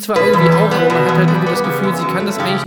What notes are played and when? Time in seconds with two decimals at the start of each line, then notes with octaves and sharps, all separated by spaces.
0.16 B2 B4
0.33 E2
0.52 G3
0.71 B3
0.90 B2
1.09 E2
1.28 G3
1.46 B3
1.64 C#3
1.83 F#2
2.02 F#3
2.20 A3
2.39 C#3 G4